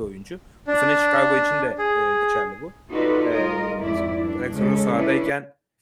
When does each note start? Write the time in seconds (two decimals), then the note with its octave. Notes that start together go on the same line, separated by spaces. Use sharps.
0.67 D4
1.78 G#4
2.90 D#4 F4 F#4 A4 B4 D5
3.29 G3 F4 A#4 D#5
3.79 F2 G#2 E4 D5
4.20 G2 D4
4.54 C#3 G#3 C#4 A4
4.95 C#4 D4 E4 B4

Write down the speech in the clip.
oyuncu. Bu sene Chicago için de e, geçerli bu. E, Alex Caruso sahadayken